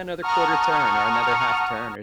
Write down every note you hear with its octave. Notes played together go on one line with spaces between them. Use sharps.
F#5 A5 A#5 C#6 D#6 F6